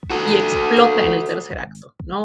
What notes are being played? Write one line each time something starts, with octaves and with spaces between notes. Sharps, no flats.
F#4 A4